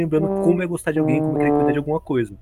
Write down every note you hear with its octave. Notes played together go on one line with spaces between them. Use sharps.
G3
D#3
D3